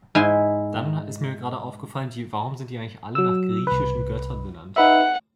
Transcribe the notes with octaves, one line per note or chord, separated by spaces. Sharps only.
G#2 E4 G#5 C6
F#3 E6
C2 B4
D#4 B4 E5 F#5